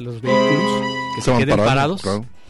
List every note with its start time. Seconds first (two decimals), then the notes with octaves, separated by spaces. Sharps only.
0.24 C3 G#3 C5 B5
0.82 B5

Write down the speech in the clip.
los vehículos que Se queden parados claro.